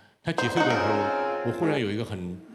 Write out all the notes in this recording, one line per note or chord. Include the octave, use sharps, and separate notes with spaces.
C5
D#4 F#4
C#3 C4 F4 A#4
G#2 C#3 G#3